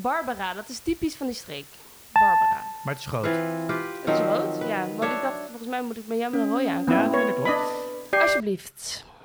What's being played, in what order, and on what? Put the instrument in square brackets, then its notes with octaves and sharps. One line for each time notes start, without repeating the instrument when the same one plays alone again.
[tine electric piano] A5
[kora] E3 C4 F4 B4
F4 G4 B4
D#3 F3 F#3 C4
B4
D4 C#5 E5
[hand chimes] C#4
[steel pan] B3 C4 E4
[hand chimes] B4 [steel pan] C#5
[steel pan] D4 D#5 B5
[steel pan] G4 [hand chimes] D5 G6 C7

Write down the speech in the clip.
Barbara. Dat is typisch van die streek. Barbara. Maar het is groot. Het is rood? Ja, want ik dacht, volgens mij moet ik bij jou met een rode aankomen. Ja, nee, dat klopt. Alsjeblieft.